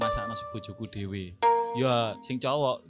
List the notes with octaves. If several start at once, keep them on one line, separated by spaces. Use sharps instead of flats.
D5
A#3